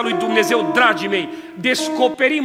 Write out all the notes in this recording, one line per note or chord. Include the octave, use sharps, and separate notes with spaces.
F#4
F4
E4
D#4
E4
D#4